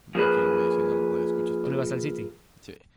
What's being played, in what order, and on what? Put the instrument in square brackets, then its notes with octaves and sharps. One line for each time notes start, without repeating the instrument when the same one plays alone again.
[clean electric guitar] F3 A#3 G#4 B4